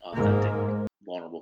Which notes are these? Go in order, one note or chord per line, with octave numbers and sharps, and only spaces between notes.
G#2 A#3